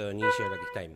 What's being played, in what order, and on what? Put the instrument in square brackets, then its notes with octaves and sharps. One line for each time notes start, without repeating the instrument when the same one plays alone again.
[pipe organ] B4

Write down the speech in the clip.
Donicio Araquistain.